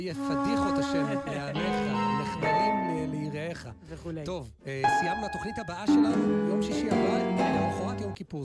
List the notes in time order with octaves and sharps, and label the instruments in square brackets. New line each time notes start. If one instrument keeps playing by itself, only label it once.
[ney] C#4
[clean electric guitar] D#3 G#3 [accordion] B4 C5 F#5
[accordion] A#5 C6 E6
[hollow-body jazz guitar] C2 A4 D#5 A5
[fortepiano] G#5
G2
[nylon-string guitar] E3 G#3
D4 A4
F#3 A#3 E4 F4 G4
D#2 A3 C4 C#5 D5 G#5
G2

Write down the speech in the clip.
יהיה פדיחות השם לעמך, מחדלים ליראיך. וכולי. טוב, אה, סיימנו. התוכנית הבאה שלנו, יום שישי הבא, כן. למחרת יום כיפור